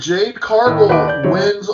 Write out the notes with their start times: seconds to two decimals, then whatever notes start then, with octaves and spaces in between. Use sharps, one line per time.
0.66 A2 D#3
0.89 D#2 B4 D#5 F#5 D6 D7
1.08 D5 G6
1.23 G1 F#3 C#5